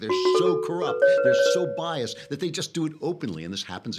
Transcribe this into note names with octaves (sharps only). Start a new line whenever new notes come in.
F#4
F#4
A4
A4
A4
B4
C#5
B4
C#5
B4
C#5
B4